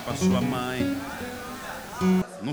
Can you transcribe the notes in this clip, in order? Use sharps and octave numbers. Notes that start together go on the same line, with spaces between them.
C#3
F#3
B2
C#3
C#4
B3
F#3